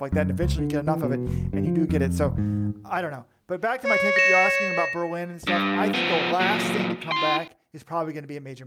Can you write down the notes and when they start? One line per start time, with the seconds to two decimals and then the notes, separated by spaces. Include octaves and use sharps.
0.12 F#2
0.42 C#2
0.59 D3
0.87 E3
1.04 B2
1.27 F1
1.53 G2
1.67 F3
1.89 F2
2.25 E1
2.38 G#2
3.83 C#5
4.16 A#6 E7
5.47 G2
5.94 F3 B3
6.40 A#2 F#3
7.12 E4 C6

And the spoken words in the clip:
like that. And eventually you get enough of it and you do get it. So I don't know. But back to my take, you're asking about Berlin and stuff. I think the last thing to come back is probably going to be a major